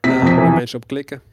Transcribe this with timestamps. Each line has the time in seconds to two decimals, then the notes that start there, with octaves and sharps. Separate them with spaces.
0.04 C3 B6
0.22 F2 B6
0.38 E3